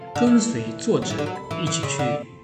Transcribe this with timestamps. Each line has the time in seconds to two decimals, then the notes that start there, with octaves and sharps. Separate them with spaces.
0.15 D3
0.26 E3
1.02 F#3
1.10 E3
1.18 D3
1.26 F#3
1.51 E3
1.67 E3
1.83 C#3
1.99 D3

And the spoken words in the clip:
跟随作者一起去